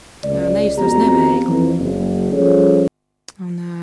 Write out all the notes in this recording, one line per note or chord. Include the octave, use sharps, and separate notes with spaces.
C#2 D5
F2 B3 C4 F#4 G4 A#5
F2 E3
F#1
F3 G3 C#4 G#4 A4 C#5